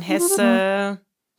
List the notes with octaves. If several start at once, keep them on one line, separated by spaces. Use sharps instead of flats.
D#4
F4
G4
A#3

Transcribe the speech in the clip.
Hesse,